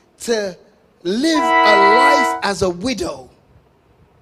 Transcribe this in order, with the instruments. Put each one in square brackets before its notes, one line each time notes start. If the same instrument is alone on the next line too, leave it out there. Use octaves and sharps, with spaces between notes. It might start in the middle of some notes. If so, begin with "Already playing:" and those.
[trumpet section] E4 A#4 F#5 B5